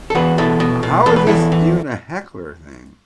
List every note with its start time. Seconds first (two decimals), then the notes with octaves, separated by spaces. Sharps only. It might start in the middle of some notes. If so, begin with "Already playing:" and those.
0.10 A4
0.15 E2 F#4 B4
0.38 B2 E4 A4
0.60 B2
0.83 B2
1.06 E2 A4
1.16 B4
1.27 E2 E4 A4
1.52 E3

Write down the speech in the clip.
how is this even a heckler thing?